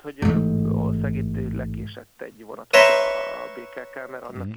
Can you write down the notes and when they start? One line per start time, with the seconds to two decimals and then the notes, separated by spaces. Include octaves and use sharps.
0.22 A1 G#2
2.74 B4 C#5 E5 G5 A#5 C6